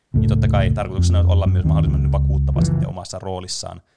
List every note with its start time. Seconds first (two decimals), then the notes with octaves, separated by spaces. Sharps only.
0.14 F1 C#2 A2 A3
0.98 F2
1.46 F#2
1.64 D#2 D#3 C4
1.86 C#2
2.56 F#1 E2 E3 F3